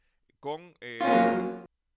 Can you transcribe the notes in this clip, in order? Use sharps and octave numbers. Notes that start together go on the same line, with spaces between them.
F#3 A#3 B3 C#4 F4